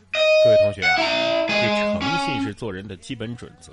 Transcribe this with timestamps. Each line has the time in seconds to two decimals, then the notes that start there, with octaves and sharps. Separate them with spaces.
0.15 D#5
0.83 F#5
0.98 E4 A#5
1.49 G#3 G#5
2.02 C#4